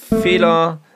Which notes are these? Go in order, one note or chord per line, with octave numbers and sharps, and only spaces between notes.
A3